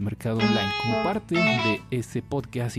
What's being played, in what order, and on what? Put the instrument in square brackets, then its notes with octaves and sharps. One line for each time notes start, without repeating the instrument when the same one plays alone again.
[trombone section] G#3 [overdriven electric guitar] G#4
[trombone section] A3
[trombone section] A3 [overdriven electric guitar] A4
[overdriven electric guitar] F#4
E4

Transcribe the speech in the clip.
mercado online como parte de ese podcast